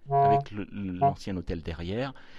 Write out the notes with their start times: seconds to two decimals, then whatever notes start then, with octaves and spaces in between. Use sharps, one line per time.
0.08 C#3
1.01 C#3